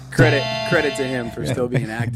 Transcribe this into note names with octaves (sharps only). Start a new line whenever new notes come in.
B2 A3 F5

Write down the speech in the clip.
credit credit to him for still being active.